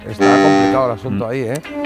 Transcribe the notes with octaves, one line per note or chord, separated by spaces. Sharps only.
G2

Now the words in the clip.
Está complicado el asunto Mm. ahí, ¿eh?